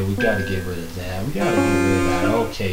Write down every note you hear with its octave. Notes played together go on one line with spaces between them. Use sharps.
B3 G6 G#6
F3
C#4
D4 E5 F6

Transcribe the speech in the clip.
we got to get rid of that. We got to get rid of that. Okay,